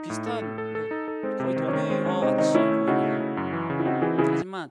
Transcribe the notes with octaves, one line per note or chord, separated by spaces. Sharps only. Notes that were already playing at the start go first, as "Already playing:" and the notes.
Already playing: D#4
A2
A4
A2
A4
A4
D#4
A4
G#3 C4
C3
C4
D#3
C#4
D#3
G#3 C4
G#3 C#4
C3 C4 D#4
D#3 C4 D#4
A3 C#4 E4
A3
C#3 D#4 F#4
A3
C#3
F#2
E3
C#3
E4
C4 D#4 F#4
E3 E4 G#4
C#3 E4 G#4